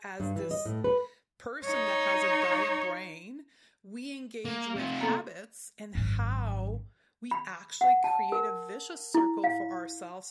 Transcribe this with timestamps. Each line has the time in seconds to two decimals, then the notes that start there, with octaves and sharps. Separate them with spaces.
0.20 G2
0.36 E3
0.51 D#5
0.66 A2
0.84 B4
1.65 D#4 C#5
4.45 A#3
4.75 C3 F4
5.01 A#3 B3 A4
5.95 G#1 F#2
7.31 B5
7.81 F#5
8.04 A5
8.32 A#4
9.14 E4
9.44 F5